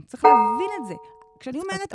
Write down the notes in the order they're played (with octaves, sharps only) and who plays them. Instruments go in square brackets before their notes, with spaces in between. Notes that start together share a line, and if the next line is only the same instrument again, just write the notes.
[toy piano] A4 F#5 A#5